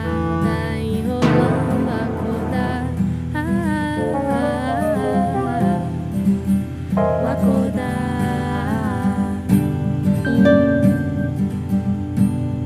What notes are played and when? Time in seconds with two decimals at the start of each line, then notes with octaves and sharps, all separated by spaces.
0.01 E3
1.22 C3 D#3 F3 A3 B3
3.96 F2
4.13 C#4
4.42 D4
4.67 A#3
4.81 D#5
4.95 G#2
5.14 F4
5.34 G4
5.46 F5
5.60 F3
6.97 A#4 C5 D#5 E5 G#5 C6
10.25 A#3 C#4 G6
10.45 D5